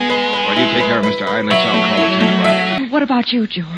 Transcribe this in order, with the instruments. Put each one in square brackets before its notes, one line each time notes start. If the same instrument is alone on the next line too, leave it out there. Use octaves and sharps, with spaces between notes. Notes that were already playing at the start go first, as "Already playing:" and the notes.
Already playing: [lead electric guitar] G#3 [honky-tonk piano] B3
[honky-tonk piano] B4
B4
E4
B4
B4
B4
[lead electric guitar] F#3 [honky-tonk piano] E5
[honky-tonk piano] A3
E4
A3
E5